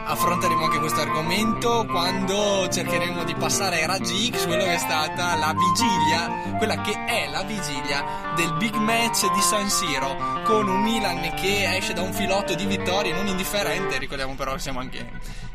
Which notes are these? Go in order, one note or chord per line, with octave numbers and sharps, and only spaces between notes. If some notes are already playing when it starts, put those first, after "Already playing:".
Already playing: A3
A#2
C6
A#2
D6
A3 C6
A#2 C6
D6
A#2
D#4 D6
A3 C6
A#2 A#5
C2 D6
C3
D6
C3
C3 C6
A3 A#5
A3 G5
F3 D5
C2
C2
F3 C5
C2
F4
A3
C2 G4
A#2 G4
F3
C2
A#2
C2
F3 G4
A#2 D#5
C4 F5
A#5
C4 A5
F3
A5
C2
G2 A#5
G2
C6
G2
A#3 A#5
G2
A#3
F3 A5
G2
F5
G2
A#3 G5
A#3
F3
D3
D3
D4
D3 A5
G3
A#5
G3
D4 D6
D3
D3
D3 C6
G3
A#5
G3
F3 C6
F3
C4
F3 D6
C4
A#5
F3
C3 D6
F3
D6
C3
C6
C3 A#5
C4
G5
C3
D3
D3
G2
D#4
A3
G2
A3 F5
D#4
D5
D3
G2 A#4
A3
D3
F4
D3
D3
D3 A4
C4 G4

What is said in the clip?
Affronteremo anche questo argomento quando cercheremo di passare ai raggi X, quello che è stata la vigilia, quella che è la vigilia del big match di San Siro, con un Milan che esce da un filotto di vittorie non indifferente, ricordiamo però che siamo anche